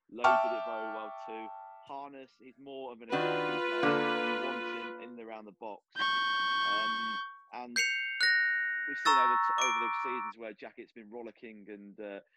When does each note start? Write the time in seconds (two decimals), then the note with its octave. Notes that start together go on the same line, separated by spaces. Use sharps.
0.24 E5 G5 A5 C#6 D6 F6
3.12 D#3 D4 F4 F#4 B4
3.83 D3 A#3 A5
5.96 C#6 G6
7.76 G6 C7 C#7 F7
8.21 F#6 A#6
9.05 A#5 C#6 E6 A6
9.58 D6 D7